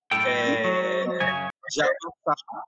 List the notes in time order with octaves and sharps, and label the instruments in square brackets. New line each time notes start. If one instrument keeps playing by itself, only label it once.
[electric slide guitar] F#2 A2 A4 G5
F#3
F#2 C#3 C#4 G#5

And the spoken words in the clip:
é, de avançar